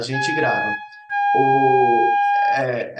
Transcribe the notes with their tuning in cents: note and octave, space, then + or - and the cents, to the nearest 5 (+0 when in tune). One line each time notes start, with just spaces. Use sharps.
G#5 +15
G#5 -40